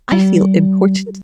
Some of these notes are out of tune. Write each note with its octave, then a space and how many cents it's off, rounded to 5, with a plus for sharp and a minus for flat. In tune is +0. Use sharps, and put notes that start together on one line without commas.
G3 -40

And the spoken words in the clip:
I feel important.